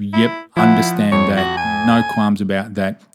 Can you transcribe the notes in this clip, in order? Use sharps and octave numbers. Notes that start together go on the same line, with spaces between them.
E4
F3 E4 F#5
F2 C#5
F#4
G#5